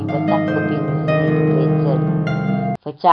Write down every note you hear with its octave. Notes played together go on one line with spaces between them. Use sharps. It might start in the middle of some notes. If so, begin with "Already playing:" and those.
Already playing: G#2 F3 G#3
G#1 F5
G#3 D#5
F1 C5
G#3
D#3
D#2 D#5
F1
G#3
C2
C2
F3
C3 F5
C2